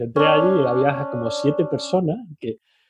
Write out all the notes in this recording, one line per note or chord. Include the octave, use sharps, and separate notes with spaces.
C#4 D4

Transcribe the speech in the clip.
Entré allí y había como siete personas que,